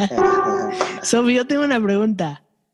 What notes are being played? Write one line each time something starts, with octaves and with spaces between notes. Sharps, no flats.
F#4 G4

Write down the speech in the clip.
Sofi, yo tengo una pregunta.